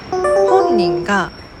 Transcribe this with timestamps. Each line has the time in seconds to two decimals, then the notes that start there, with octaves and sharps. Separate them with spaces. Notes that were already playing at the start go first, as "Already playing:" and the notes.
0.12 F#4
0.24 D5
0.36 G4
0.48 B4
0.60 F4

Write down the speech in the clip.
本人が